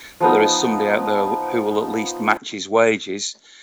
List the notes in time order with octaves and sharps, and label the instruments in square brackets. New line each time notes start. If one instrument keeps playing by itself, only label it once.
[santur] F3 B3 D#4